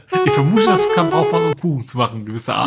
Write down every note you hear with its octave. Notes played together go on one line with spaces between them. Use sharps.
F#4
G#4
A4
F#4
G#4
A4
E4
F#4
G#4
A4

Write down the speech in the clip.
Ich vermute, das kann, braucht man, um Kuchen zu machen, gewisse Art.